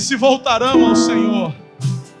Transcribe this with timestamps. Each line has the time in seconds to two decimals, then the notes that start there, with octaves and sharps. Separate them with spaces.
0.74 E4
0.80 B3
0.86 A#3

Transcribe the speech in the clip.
se voltarão ao Senhor.